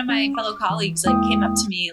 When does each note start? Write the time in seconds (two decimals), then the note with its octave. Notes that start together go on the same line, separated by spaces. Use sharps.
0.09 C#4
0.35 D6
0.70 E3
1.05 E2 G#3 A#3 E4 G5 D#6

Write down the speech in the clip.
of my fellow colleagues like came up to me